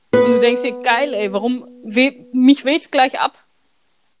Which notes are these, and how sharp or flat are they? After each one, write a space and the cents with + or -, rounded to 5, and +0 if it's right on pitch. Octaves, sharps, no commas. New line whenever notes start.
B3 +0 B4 +0